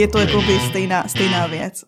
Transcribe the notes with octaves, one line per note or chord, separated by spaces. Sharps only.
D#3
C#3
B2
A#2